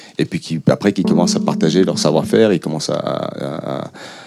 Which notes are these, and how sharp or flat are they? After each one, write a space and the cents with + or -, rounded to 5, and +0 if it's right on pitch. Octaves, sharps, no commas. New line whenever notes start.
F#3 +45 A3 -20